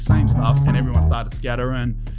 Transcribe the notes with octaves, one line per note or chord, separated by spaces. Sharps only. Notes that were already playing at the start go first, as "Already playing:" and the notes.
C2 G#2 F#3 A3
A#2 D3 B3
C#3
C#3 F#3 B3
D2
D#2